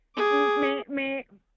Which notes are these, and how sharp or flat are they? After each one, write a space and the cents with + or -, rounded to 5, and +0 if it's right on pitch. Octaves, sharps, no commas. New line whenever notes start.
G#4 +0 D6 +0